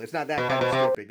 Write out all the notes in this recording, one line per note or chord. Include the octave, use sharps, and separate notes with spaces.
B2
C3
B2
C3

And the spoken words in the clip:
It's not that kind of stripping.